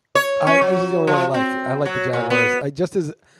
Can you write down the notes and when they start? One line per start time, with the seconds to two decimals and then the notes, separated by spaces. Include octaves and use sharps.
0.15 C#5
0.47 C#4
0.61 F#3
1.07 F3
1.34 C4
1.86 F#3
2.13 A#2
2.30 B3